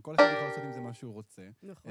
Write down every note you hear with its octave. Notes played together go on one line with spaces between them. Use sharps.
D4 G4 A#4 D5